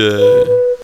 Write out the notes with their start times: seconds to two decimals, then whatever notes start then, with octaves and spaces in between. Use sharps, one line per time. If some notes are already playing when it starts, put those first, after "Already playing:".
0.18 B4
0.47 B4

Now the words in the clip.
euh,